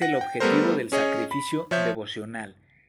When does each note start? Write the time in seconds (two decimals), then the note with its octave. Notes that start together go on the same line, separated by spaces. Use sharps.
0.02 F#5 A#6
0.21 G5
0.40 G3 A3 B3 A4 A#4 C5
0.92 C#4 G#4 C#5 D#5
1.31 B5
1.71 F3 C#5 E5 G6